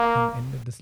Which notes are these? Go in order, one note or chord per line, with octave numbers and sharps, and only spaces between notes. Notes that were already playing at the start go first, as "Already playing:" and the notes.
Already playing: A#3